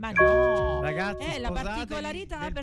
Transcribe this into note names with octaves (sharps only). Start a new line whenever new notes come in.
F#4 D#5 C#6 G#6 D7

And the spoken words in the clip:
Ma no, Ragazzi, è la sposatevi particolarità del per